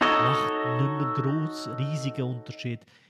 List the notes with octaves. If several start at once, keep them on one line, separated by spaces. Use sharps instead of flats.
D#4 F#4 A4 C#5 D#5